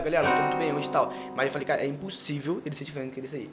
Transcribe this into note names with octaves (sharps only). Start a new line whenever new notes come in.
G3 B3 C4 D#4 F#4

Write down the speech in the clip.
galera, não tô muito bem hoje e tal. Mas eu falei, cara, é impossível ele ser diferente do que ele ser.